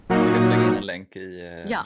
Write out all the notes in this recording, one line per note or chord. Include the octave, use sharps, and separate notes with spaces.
A#2 F#3 A#3 D#4 F#4